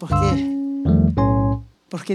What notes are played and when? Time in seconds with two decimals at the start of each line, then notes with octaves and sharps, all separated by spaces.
0.10 C#2 G2 D3 F5 C6 E6
0.32 C#4
0.85 E2 D#3 F3 G3 A3
1.17 B1 A2 C#4 C#5 G#5 C6